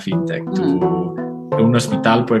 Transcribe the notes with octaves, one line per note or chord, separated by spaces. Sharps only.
E3
B3
E3 F#4 A4
B3
D3 A4 C5
A3 C4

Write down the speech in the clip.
fintech, tu, un hospital puede